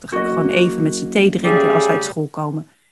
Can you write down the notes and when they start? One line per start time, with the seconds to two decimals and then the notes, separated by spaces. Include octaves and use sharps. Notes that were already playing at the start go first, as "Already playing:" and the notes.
0.12 F#1 A#3 F#4 D#5
1.44 C#3 G3 A3 G#4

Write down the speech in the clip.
Dan ga ik gewoon even met ze thee drinken als ze uit school komen.